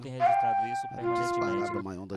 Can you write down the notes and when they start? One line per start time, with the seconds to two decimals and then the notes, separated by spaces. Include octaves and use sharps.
0.20 F5
0.27 G5
1.01 F4